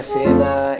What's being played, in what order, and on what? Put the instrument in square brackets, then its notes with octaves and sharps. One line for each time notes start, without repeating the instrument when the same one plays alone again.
[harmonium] G#4
[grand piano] F2 F3 A3 F4
[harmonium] C#5